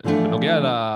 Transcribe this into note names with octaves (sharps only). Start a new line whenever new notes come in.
D3 E3 F3 G3 A3 D4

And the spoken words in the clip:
בנוגע ל...